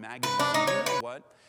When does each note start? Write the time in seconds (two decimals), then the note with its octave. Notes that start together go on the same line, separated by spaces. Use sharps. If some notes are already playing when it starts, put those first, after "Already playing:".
0.23 B4
0.39 D4
0.54 D#4
0.67 C#5
0.86 B4